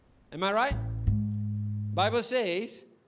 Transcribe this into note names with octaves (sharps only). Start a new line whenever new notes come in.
A1
G#2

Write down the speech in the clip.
Am I right? Bible says,